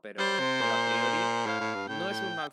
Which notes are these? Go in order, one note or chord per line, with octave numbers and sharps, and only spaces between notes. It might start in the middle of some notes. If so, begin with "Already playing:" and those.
G3 C5
C3
A#2
A2 F5
A2
G2
A2 G5
A2